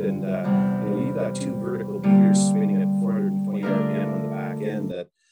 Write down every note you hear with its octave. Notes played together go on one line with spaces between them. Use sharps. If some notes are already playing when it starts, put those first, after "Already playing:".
Already playing: F2 D3 G3 F4
E2 C3 G3
D3 G3 A#3
D3 A3 D4 F4 A#4